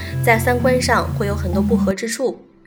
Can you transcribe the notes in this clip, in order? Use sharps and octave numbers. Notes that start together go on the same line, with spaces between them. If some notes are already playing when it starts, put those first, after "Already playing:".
Already playing: F2
C3
F2
E3 A#3
E2
C#3
E2
E3 G#3
G3